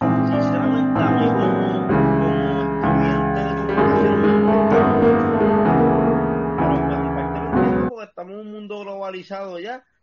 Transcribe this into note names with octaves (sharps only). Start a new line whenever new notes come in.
A#1 G#2 E3 C4
D4
C4
A#1 G#2 E3 C4
B3
A#3
G3
F#3
C#2 C#3 E3 G3
C#2 C#3 E3
G3
G#1 F#2 D#3 G#3
G3
G#3
G#3
A3
G#1 F#2 D#3 B3
A#3
A3
G#3
A3
D2 C#3 E3 B3
A#3
A3
A#3
D2 C#3 E3
C#2 B2 F#3 B3